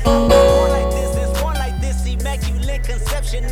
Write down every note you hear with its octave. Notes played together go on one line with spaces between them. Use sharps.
A#3 C#4
E3 F#3 A3 C#4 B4 C#5
G5